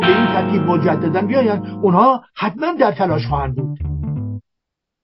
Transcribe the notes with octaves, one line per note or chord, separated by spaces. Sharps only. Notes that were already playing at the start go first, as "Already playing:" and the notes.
G#2 F#3 A#3 F4 E5 G5
A#2
C#2
D3 D4
D#2 D3
D3 A3
G#2 B3